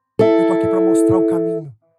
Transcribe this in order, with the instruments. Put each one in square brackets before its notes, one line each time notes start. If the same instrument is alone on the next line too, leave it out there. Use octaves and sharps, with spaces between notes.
[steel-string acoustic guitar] E4 A4